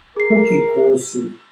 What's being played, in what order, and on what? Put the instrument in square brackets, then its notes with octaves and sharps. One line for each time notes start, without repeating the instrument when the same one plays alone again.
[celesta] G#4 C7 [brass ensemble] A#4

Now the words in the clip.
呼気香水、